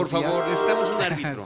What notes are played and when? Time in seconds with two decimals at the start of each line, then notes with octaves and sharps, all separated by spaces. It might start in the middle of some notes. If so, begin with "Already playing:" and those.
0.21 D#4 F#4 G4 A#4 E5 C6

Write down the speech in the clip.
Por favor, necesitamos un árbitro.